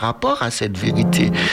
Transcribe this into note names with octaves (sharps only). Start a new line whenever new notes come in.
F2 D3 F3 G#3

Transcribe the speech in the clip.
rapport à cette vérité.